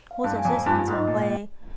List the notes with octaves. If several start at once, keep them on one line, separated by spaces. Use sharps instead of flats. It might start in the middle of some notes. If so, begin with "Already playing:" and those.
F5
G2
G#5
F2
G2 F4
G#2
D#5
A#2
G5